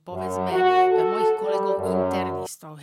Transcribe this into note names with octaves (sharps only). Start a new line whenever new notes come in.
F#2
F#4
A4
G3
F#2